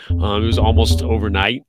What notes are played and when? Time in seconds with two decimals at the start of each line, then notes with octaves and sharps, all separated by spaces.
0.10 F2
0.21 E2
0.41 F2
0.52 F2
0.62 E2
0.76 E2
0.90 E2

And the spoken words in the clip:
Um, it was almost overnight.